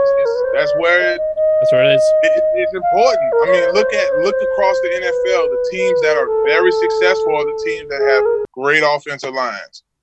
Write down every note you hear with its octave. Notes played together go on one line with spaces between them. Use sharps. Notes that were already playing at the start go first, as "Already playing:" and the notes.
Already playing: C#5
A#4
B4
C5
C#5
D5
D#5
D#5
D#5
F5
E5
A#4
C#5
C5
C5
C#5
C5
C5
B4
B4
A#4
A4
G#4
A#4